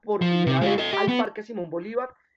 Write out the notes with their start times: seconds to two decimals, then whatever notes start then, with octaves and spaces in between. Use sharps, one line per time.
0.22 F3
0.47 C3
0.61 G#3 F4
0.78 A4 D#5
0.93 G4
1.09 B3